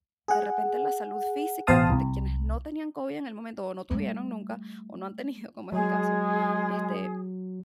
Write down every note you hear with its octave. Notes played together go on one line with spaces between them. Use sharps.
G#4 F#5
A1 B2 C5 F5 A5 D#6
C2
G3 A3
F#3 G#3 G#4